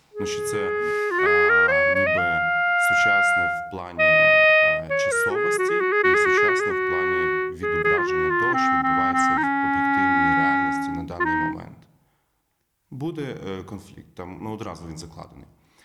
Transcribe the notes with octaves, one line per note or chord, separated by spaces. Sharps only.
G#4
F4
F#4
G#4
A#4
C5
C#5
C#5
D#5
F5
D#5
C#5
A#4
F#4
G#4
F#4
G#4
F#4
G#4
F#4
G#4
F#4
G#4
F#4
G#4
F#4
G#4
G#4
F4
F#4
F4
C4
C4
C4
D#4
C#4
F4
D#4